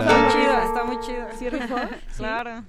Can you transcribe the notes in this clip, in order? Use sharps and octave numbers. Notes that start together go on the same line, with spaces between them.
A#3 A4